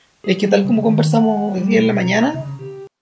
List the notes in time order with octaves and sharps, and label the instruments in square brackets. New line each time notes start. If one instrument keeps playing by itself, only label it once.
[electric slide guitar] G#4
G3
C#3
D#3
F#5
G3
B2
A#5
C#3
G4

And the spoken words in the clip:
es que tal como conversamos hoy día en la mañana,